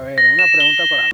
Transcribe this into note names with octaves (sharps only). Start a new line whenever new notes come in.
A#6
E7
G7